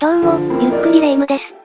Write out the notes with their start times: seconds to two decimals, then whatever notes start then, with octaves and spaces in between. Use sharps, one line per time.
0.22 D3 F3
0.50 A#3 C4 E4
0.70 D#4 A#4 D5